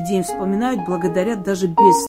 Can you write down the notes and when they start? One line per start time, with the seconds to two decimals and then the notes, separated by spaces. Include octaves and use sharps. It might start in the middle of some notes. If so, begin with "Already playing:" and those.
Already playing: F5
0.28 C#4 G#4
0.78 G#5
0.91 G#5
1.03 D#4 G#4
1.77 C#4 A#4 A#5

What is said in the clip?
день вспоминают, благодарят даже без